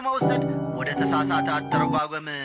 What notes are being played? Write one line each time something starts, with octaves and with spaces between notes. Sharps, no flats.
C#2 C#3 E3 G3 D4 F#5
F#2 C#3 G3 C#4 F#5
G5
E2 C#3 E3 B3 A5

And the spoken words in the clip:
መውሰድ ወደ ተሳሳተ አተረጓጓም